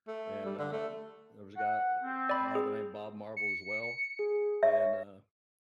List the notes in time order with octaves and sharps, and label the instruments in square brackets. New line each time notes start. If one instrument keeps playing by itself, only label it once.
[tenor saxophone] A3
G3
D3
A3
[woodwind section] F#5
C4
[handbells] D5 B5
G#4
[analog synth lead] C#7
G#4
[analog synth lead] C#5 [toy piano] E5